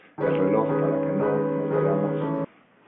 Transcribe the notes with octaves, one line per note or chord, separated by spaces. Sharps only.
D#3 G#3 C#4 G#4 B4
D#3 G#3 C#4 G#4 B4
D#3 G#3 C#4 G#4 B4
D#3 G#3 C#4 G#4 B4
E3 A3 C#4